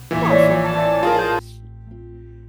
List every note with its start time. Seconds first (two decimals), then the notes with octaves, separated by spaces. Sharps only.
0.11 A#2 E3 E5
0.30 C#5 D5
0.64 A5
1.03 F4 G#4 A#4
1.19 G6